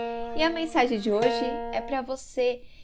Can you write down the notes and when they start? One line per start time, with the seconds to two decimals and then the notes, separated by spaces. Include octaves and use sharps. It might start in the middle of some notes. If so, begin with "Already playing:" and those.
Already playing: A#3
1.22 A#3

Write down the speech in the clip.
E a mensagem de hoje é para você